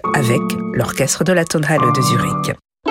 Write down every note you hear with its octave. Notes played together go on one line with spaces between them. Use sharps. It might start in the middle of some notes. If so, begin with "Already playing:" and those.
A#2 F#3 A3 C#6 D#6
D3 F#3 B3 D4 C6 D6
D#6
D6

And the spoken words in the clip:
avec l'orchestre de la Tonhalle de Zurich.